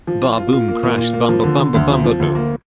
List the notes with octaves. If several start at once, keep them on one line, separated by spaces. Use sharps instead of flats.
F3
F4
F4
F4
A#3
A#2
F4
A#3
F3
D3
D3
D2
F3
F3
D2
A#3